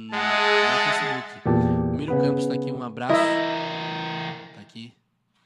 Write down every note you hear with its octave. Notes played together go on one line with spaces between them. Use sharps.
G#3 G#4 D#5 E5 F#5 A5 A6
E2 A#2 G4 A5
C#3 B3 B4
E3 E4 A#4 D#5 E5